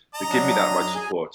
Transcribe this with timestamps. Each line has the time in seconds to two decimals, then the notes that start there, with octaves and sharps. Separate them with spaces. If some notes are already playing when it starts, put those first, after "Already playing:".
0.14 D#5 A#5
0.28 F#3 D4
0.76 F#2
0.95 G#4 G#5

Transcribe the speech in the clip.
to give me that right support.